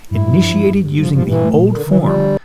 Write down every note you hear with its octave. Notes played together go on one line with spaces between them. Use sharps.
G2 E4
F3
G2
G2
G2
G2
F3 G3
G2 F3
A#2 E3
A3
A#2
D3 A#4
D3 E3
F3 G3
D3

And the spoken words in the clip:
initiated using the old form